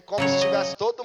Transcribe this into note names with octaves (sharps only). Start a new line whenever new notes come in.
C#3 F#3 C#5
D#5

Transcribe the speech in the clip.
como se estivesse todo